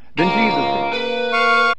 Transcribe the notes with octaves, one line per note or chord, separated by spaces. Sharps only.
C#2 F5 A#5
A#3 B4
F5 C#6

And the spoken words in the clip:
than Jesus did.